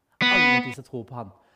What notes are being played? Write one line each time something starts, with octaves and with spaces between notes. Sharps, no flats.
B3